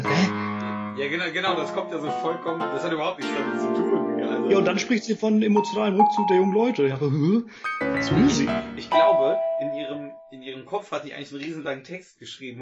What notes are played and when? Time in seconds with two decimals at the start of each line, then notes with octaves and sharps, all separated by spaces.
0.04 G#2 G#3 B5 C#6 C7
1.46 F3 G#3
2.06 B3 F#4
2.30 C5
2.47 F4
2.60 C4 D#4 F4 A4
3.20 A3 A#3 D4 F4 G4
5.56 A#5
6.00 G#5
6.17 A#5
7.64 D#6 G6 C#7
7.81 D2 C#4 B4 B6
7.94 A1 B6
8.07 D2 G7
8.31 A#3
8.47 C2 E5
8.92 E5 G5 B5